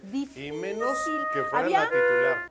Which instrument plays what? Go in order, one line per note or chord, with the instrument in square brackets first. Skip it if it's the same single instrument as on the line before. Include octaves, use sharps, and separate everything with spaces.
[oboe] D#5
[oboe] F4 [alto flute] B4